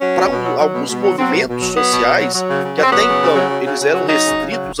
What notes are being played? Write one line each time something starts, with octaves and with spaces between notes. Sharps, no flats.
F#3 C#4
B2
B2
F#3
F#3
B2
B2
F#3
F#3 C4
B2
B2
F#3
F#3 B3
B2
B2
F#3
F#3
C#3
C#3
F#3
C4
F#3 B3
C#3
C#3
F#3
F#3
C#3
C#3
F#3
F#3 D#4
C#3
C#3
F#3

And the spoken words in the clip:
para um, alguns movimentos sociais que até então eles eram restritos